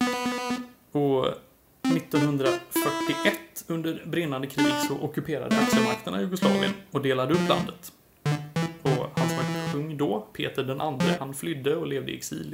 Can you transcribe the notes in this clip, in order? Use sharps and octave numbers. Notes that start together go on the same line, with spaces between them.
B3
C4
D4
F4
E4
D4
A3
B3
A3
G3
F3
D3
E3
D3
E3
F3